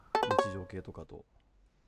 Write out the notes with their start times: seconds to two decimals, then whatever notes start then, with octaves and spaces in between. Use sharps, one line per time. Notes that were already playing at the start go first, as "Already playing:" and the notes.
0.15 A4
0.23 B4
0.31 C5
0.39 C#5